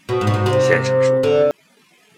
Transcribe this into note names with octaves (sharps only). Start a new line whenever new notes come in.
B2
G#2
B2
G#2
C3
D3